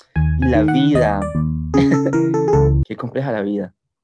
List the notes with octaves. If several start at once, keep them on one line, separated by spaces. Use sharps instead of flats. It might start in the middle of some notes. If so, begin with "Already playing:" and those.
D#2 G#5
G#5
D#3
F#5
D#2 D#5
D5
D#2
C#3 G#4
A4
E3 A#4
A4
G#4
C#2 A4